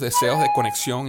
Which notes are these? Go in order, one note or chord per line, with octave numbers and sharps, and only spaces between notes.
B5
D5
G#5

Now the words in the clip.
deseos de conexión